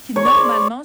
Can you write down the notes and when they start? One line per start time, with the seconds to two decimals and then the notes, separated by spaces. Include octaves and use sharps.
0.16 C#5
0.25 D5
0.34 C6